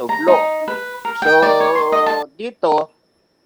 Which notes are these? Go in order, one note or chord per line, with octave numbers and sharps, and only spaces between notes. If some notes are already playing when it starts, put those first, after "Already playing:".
A#5
D#4
B4
A#4
G5
D5
C#5
C6
D#5
A5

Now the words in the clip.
of law. So dito